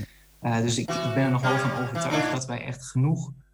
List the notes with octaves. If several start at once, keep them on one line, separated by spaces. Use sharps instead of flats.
E3 F#4
C3 G3 C#4
E3
A2 D4 D#4